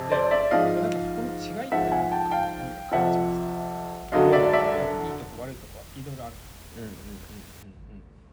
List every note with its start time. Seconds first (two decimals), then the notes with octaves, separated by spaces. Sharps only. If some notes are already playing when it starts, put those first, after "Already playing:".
Already playing: F2 C3
0.11 C5 D5
0.31 D5 E5
0.51 G#2 F3 D#5 F5
1.72 G#2 F3 E5 F#5
1.91 F#5 G#5
2.11 G5 A5
2.31 F5 G5
2.91 F2 C3 F3 E5 F#5
4.12 F#2 D3 F#3 D#5 F5
4.32 D5 E5
4.53 D5 E5